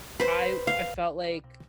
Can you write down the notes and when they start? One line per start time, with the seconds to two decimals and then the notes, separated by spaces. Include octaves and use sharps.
0.20 B4 C5
0.67 F5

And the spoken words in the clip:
i i felt like